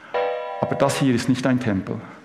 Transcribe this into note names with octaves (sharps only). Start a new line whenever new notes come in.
B4 D5 D#5 F5 G5 B5